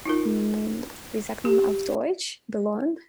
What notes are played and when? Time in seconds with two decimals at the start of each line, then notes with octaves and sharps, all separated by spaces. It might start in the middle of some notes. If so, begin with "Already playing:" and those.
0.05 D#4 F4 A#4
1.45 G4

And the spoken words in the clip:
wie sagt man auf Deutsch, belohnt.